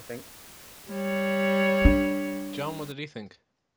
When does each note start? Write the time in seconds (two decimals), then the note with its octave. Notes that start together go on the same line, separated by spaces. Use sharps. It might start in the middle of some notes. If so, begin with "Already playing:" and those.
0.90 G3 C#5
1.85 D4